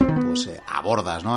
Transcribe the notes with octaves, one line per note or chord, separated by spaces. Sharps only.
C4
D#3
B3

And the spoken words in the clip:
pues eh, abordas, ¿no?